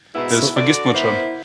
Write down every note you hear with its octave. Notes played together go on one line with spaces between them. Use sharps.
G#2 B2 B3 E4
D3 F#4 D5
B3 E4 A#4 C5